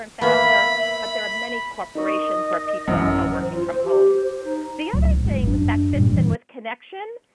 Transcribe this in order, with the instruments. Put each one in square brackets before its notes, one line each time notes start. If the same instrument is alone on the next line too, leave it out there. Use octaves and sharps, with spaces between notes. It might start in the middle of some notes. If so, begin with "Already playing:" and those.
[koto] A#3 B3 [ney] E5 [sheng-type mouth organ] B5
[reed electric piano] D#4 A#4 C#6 [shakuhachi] D#5
[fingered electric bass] A1 E3 [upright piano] F#2
[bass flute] C5
F4
C5
G4
C5
D#4
[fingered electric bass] C#2 A2 F#3
G1 G#2
F#2 D4
G2 A#2 G3
F2 E3